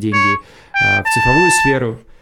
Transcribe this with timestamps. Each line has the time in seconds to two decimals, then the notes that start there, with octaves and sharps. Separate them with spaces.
0.13 C#5
0.75 G5
1.06 A5